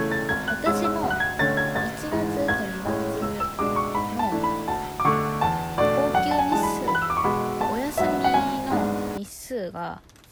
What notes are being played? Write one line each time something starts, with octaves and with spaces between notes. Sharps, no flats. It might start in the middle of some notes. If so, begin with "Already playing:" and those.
Already playing: C#2 C#3 E3 A3 C#4 G#6
A6
G#1 G#6
F#6
G#2 G#3 C#4 E6
E6
D2
F#6
G#6
D3 A3 C#4 A6
G#6
A1 A6
G#2 E3 G#3
A1 G#6
A2 G#3 C#4
C#2 E6
E6
B2 G#3 D4 D6
C#6
G#2 B5
A5
E3 A3 D4
B5
D2 A5
D6
D3 A3 D4 C#6
E2 A5
B2 A3 D4 D5
F#2 F#5
A5
G#5
E3 G#3 D4 A5
B5
E2 B5
F#6
E6
D6
C#6
B2 G#3 B3 B5
A1 A5
G#2 F#3 B3 E5
F#5
G#1 G#5
G#2 G#3 B3 D4